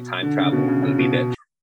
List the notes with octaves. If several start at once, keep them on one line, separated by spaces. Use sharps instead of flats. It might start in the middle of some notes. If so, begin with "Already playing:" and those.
Already playing: B2
D3
C#3
B2
C#3
C#3
B2
B2